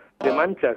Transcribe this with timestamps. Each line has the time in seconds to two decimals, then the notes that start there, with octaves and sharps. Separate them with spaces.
0.21 G3
0.24 A#3
0.27 D#4
0.30 D#3